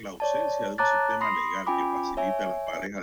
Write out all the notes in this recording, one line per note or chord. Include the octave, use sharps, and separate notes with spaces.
C#5 D5 A5
C#5 A5 A#5 D6 F#6 A6
B5 C6 D#6 A#6 C7
C#4 F4 G5 G#5 B5 D6
C#5 E5 G#5